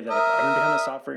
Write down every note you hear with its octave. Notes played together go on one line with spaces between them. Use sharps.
A#4 E5 D#6